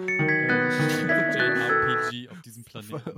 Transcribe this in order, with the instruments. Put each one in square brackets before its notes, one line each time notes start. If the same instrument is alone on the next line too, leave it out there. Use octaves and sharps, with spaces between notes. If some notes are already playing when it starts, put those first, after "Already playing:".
Already playing: [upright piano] F#3
[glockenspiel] A6 C#7
[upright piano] D#3
[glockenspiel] G#6 B6
[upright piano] B3 [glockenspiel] F#6 A6
[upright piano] D#3
[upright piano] E4 [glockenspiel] G#6 B6
[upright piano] B2 [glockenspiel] F#6 A6
[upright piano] A4 [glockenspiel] E6 G#6